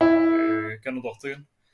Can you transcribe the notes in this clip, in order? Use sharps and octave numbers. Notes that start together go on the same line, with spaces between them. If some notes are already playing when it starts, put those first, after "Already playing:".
E4